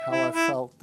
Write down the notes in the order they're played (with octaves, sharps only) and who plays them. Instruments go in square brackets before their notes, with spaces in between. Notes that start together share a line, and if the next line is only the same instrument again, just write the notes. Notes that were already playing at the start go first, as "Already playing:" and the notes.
Already playing: [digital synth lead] E5
[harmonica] E4
E4